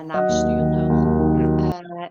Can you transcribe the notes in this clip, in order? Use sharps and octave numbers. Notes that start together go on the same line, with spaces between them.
F#3 D#5 F#5
D#2
D#2
D#3
F#3
D#2
D#2
D#3
F#3